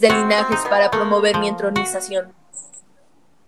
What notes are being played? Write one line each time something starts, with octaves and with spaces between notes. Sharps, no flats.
C3 C4 F#4
C3 C4
D#4
B2 B3
A3 A#3
F3
F#4